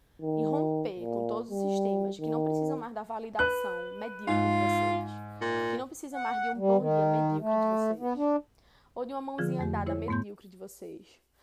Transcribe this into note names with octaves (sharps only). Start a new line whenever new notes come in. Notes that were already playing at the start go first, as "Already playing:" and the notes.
D#3
A#2
G3
D#3
B4 F#6
G#2 F4
A#2
F#5
G3
D#3
A3
B3
D4
D3 F3 F4 G#4
F2 A3 G4
E4 C5 C#5
G#2 A3 B3 C6 G6